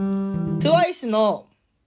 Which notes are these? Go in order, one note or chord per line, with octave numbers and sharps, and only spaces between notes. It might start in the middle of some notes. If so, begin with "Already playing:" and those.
Already playing: G3
E3
D#3
E3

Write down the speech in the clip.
TWICE の